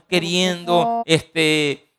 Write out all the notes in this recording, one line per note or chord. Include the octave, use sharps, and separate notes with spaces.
G#3
G3
G#3
A#3